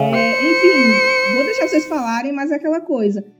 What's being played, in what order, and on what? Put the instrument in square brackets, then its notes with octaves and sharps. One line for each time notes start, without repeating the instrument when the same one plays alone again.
[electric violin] C5 C#7